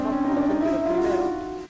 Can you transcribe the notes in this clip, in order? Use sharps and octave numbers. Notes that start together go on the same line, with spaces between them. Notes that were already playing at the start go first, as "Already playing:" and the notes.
Already playing: C4 D4
C#4
D#4
D4
D#4
E4
E4
F4
F#4
F#4